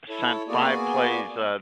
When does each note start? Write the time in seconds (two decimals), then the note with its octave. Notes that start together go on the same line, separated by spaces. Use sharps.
0.09 E4 A4 C#5
0.48 A#3 B3 F#4 G#4 D5 G#5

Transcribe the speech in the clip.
sent five plays uh,